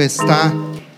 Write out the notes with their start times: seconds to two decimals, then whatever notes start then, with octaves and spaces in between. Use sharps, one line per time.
0.19 D#3 G#3 D#4 G#4